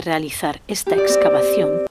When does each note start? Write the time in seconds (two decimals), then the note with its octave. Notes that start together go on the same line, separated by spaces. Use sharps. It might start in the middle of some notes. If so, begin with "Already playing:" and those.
0.86 G4
0.98 D5
1.09 C4